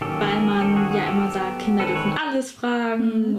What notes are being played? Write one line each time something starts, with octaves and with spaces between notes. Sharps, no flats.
D#3 F#3 A#3 C#4 G4 A4
G#4 A#4
D#3 G#3 C#4 G4 A4
F#4 G#4
F#4 G#4
G4 A4
F#3 B3
D#3 G#3 C4 A4 B4
B4 C#5